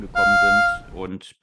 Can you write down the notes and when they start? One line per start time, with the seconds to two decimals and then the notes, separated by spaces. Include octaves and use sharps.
0.16 F5